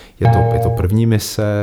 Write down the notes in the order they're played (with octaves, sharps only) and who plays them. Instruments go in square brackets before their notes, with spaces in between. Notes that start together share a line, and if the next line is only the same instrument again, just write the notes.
[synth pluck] A#2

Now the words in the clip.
je to, je to první mise